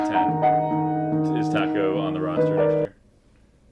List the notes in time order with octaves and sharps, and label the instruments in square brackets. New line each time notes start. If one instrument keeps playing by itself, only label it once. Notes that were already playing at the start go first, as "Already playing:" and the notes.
Already playing: [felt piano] D#4 [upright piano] F#5 A#5
[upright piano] F#5 A#5
[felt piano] D#3
[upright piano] D#5 F#5
[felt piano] D#3
D#3
D#3
D#3
[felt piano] D#3 [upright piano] B4 D#5
[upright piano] A#4 D5